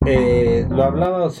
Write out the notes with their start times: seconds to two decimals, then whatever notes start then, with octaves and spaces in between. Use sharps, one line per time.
0.01 C#2 C3 C4
0.15 F#1 B2 G#3 B3
0.27 G#1 F2 D#3 F3
0.46 E1 F#2 C3 F3
0.71 E2 F#3